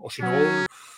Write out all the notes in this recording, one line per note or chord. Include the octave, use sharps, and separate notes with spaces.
F#3 C#4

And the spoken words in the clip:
O si no, un,